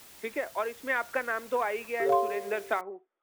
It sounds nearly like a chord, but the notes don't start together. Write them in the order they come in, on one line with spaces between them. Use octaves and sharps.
G4 A4 C#5 F5 C6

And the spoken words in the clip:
ठीक है? और इसमें आपका नाम तो आ ही गया है सुरेंद्र साहू